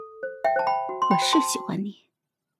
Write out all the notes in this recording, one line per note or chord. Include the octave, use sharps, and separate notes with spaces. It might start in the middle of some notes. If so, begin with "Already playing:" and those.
Already playing: A4
C5
E5 G5
C5 A5
G5 B5
F#4
C6
G5 B5
C5
A5 C6
F#4